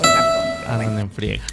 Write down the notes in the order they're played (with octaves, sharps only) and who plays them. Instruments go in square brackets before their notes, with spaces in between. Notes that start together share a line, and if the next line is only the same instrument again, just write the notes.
[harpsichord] E5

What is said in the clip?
colgar todo. Pero Andan bueno. en friega.